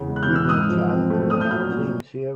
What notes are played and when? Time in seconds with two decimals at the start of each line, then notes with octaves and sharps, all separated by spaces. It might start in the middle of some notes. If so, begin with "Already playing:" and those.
Already playing: E2 C#3
0.08 G#3
0.16 F#6
0.23 F6 G6
0.29 E3
0.36 E6 F#6
0.49 G#2 D#6 F6
0.69 F3
0.90 C4
1.10 A3
1.30 A#2 D#6 F6
1.40 F6 G6
1.51 F#3 F6 G6
1.71 A#2